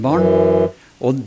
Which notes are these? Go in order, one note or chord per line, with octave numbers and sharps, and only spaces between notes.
F#2 E3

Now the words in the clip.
barn, og